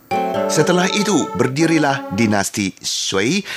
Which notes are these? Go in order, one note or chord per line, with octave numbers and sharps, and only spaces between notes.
F#3 A3 C4 G5
G3 D4 G4 A4 C#5 D5
C#4